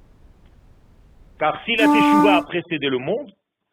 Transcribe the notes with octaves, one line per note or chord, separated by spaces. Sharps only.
D4